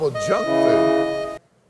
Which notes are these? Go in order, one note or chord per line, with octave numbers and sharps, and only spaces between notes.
D#5
C#3 E3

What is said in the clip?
with junk food.